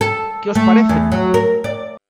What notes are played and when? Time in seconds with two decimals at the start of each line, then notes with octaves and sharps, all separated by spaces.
0.01 A4
0.55 A3
0.89 E2
1.12 F#3
1.34 A#4
1.64 D5